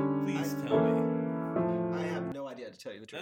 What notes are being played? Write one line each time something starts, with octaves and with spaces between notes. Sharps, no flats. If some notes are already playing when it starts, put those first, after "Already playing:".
Already playing: D3 G3 C#4
E3 A#3 C#4 E4 A4
A2 F3 A3